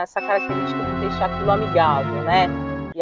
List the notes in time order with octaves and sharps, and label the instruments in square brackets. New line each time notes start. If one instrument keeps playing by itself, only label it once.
[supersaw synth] C4 F#4 [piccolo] E7
[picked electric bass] C#3 [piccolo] E5
[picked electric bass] F#1 F2
[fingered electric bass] G#2 D#3
[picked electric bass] D3 A3 [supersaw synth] F4 A#4
[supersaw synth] D#2 C#5 [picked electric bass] D3 G3 C#4 [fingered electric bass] A#3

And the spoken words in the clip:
essa característica de deixar aquilo amigável, né? E